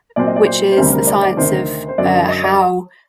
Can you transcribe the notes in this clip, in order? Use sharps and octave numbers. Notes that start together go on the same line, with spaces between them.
A#2 F#3 C4 D5
D#5
D5
C5
C5
D2 C3 D#3 G3 C4 A#4
A#4
D5
D5
D2 C3 D#3 C5
C5
F#2 D3 F#3 D5
D#5
D5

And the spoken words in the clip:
which is the science of uh, how